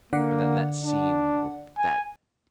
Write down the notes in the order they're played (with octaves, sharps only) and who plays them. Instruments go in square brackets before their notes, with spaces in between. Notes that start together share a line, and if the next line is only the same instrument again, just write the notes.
[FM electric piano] D3 D5 F#5 [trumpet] A#3
[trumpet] D4
G#5